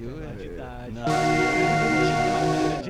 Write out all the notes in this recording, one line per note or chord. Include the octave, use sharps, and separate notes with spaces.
D#3 F#4 F5